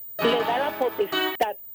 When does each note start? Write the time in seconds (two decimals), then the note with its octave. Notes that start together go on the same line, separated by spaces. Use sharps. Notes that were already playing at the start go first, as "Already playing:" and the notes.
0.19 F2 G#3 D#5
0.40 G#2
1.12 D#4 F#4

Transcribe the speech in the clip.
le da la potestad